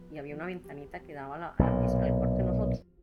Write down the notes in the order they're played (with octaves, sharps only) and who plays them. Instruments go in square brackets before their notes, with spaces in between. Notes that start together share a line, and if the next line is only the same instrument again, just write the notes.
[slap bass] B1 A#2